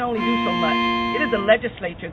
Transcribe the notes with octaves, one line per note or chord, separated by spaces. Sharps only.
A#3 F4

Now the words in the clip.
only do so much. It is the legislature